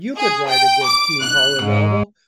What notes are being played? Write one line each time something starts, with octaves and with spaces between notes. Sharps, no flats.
G#4
G5
D6
F#6
G#2